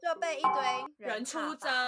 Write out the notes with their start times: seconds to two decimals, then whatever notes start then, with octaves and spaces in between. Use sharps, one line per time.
0.16 G4
0.44 G4 G#5 C6